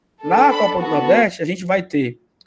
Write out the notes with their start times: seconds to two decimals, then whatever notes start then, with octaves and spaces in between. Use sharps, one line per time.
0.23 D4 A4
0.51 B5
0.79 B3 F#4 A4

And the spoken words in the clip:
Na Copa do Nordeste, a gente vai ter,